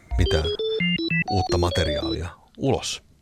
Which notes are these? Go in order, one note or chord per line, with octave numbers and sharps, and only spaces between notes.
A#1
G4
G#4
A4
F3
E4
E3
F#5
F4
C#5
D5
E4